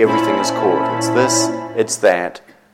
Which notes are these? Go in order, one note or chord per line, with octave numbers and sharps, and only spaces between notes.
A#2 C#4 E4 C5 A5 B5